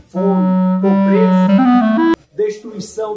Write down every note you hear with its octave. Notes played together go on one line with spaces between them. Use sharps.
F#3
G3
F#3
G3
C4
B3
A3
E4